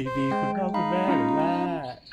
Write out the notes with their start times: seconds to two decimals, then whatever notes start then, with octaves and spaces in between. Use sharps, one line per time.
0.06 C5
0.31 G#3 G5
0.74 D#4 F5 B5
1.08 C#4 F4 A#5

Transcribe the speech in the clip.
มีคุณพ่อคุณแม่หรือว่า